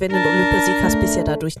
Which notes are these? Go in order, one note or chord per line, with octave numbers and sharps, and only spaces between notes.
D4 A#4 A5
A3